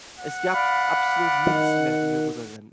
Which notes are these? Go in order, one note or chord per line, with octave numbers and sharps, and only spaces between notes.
F#5
D5 F5 B5
D#3